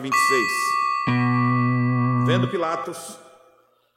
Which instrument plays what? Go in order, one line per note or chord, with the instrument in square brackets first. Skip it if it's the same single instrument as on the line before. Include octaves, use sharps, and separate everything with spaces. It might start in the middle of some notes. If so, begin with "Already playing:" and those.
[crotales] C#6 D6 B6
[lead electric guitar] B2